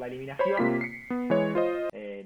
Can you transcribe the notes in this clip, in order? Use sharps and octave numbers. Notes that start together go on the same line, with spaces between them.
C5 C#5 B5
C3 A#3 F4 B6
C7 C#7
B3
E3 G#3 C#5
F4 C5 D#5